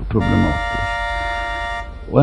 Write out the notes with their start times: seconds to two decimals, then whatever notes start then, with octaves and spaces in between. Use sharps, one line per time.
0.20 D5 F5 A#5